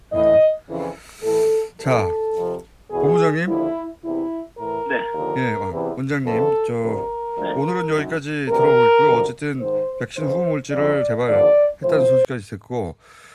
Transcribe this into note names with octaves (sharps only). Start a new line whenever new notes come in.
A2 E3 D#5
F2 C#3 E3
A2 E3 A4
E2 C3 F3 A4
F2 C3 F3
E2 B2 G#4
D#2 D3 F3 E4
E2 C3 E3 E4
A2 E3 A#4
D#2 D3 F3
E2 C3 E3
F2 C#3 E3 A4
D2 C3 F3 A#4
D2 D3 F3
F#2 D#3
D2 C3 E3 A#4
F#2 D3 F3
G#2 D#3 C5
F2 C#3 E3 C5
F2 C#3 F3 D5
D#2 D3 F3 D5
A2 F3 C5